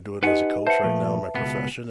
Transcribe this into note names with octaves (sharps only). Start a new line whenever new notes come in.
D#4 G4 B4 D#5 F#5 G#5
B4 C5 E5 F#5 A5
A#2 F3 A3
C#2 B2 B3